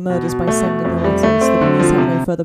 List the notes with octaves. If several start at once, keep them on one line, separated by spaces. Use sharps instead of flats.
B2
B2
A3
A3
F2
G3
A3
C4
D3
F3
C3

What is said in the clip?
murders by sending the letters, the police had no further